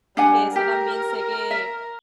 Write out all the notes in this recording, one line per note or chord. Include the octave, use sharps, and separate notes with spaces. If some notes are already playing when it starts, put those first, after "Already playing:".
G3 D4 F#5 G#5
G4 A#4
E5